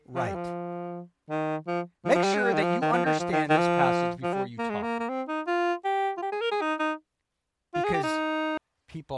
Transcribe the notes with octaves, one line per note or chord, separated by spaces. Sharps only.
F3
G3
F3
D#3
F3
F3
F3
G3
G#3
G3
D#3
F3
D#3
F3
D#3
F3
D#3
D#3
F3
F3
G3
A#3
G#3
A#3
A#3
C4
D#4
F4
G4
F4
G4
G#4
A#4
G#4
D#4
D#4
F4
G#4
G4
D#4